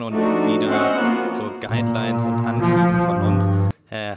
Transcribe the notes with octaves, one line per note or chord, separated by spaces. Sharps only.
F3 A3 D4 D#4 F#4
C4 C#4 C5 D#5 E5 F#5
F3 A#3 B3 D#4 F#4
A#2
F3
G2